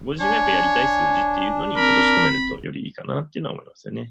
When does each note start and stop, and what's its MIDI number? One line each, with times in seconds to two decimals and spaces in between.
0.20 2.25 62
0.20 1.52 73
0.20 1.59 80
1.77 2.50 60
1.77 2.28 70
1.77 2.53 83